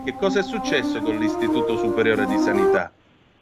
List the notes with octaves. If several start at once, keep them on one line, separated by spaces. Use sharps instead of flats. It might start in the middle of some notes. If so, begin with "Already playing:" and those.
Already playing: C4
C4
D4
D4
D#4
D#4
F4
D#4
A#4
F4
D4
C4
D#4
F4
G4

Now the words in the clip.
Che cosa è successo con l'Istituto Superiore di Sanità?